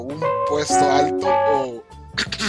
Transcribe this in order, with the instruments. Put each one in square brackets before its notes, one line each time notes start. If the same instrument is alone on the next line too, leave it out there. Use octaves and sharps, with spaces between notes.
[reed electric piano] B4 C#5 C6
[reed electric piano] C#4 F#4 [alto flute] F#5
[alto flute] C#5 [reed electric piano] G#5 A5 D6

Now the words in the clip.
un puesto alto o,